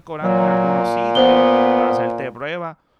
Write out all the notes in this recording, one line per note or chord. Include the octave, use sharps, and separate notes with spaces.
A#2 F#3
B3 C5 G7